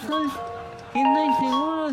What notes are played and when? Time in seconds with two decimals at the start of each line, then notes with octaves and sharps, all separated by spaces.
0.12 C#6
0.36 A#4 F5
0.95 G#5
1.05 G#4 D#5 A#5
1.29 A#5
1.52 C#6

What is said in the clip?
sol. Estoy seguro,